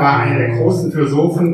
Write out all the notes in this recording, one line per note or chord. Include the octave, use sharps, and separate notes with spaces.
A#2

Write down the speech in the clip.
war einer der großen Philosophen